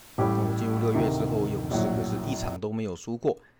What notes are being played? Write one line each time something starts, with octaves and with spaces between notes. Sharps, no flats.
A1 A2 G3 G4
D2 C3 D#3
A#1 A2 F#3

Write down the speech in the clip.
哦。进入六月之后，勇士可是一场都没有输过。